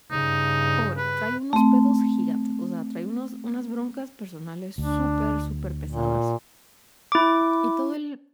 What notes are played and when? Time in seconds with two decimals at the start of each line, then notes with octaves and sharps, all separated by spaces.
0.11 G2 C#3 D#4
0.97 B4
1.53 A3 C4
4.78 D2 D4
5.90 A#2
7.12 E4 D6